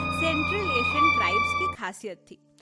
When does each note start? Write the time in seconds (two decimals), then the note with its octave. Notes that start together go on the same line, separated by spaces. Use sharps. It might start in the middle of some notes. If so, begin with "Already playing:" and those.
Already playing: G1 F2 D#6
0.63 D#6
0.94 D6
1.24 D6